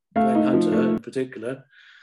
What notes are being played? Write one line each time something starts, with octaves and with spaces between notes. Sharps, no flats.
A3 F5
D#4
F3
A3